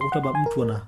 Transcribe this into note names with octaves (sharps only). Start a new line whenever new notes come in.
C6
F#5
C6
G#5
A#4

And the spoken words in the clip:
kukuta mtu ana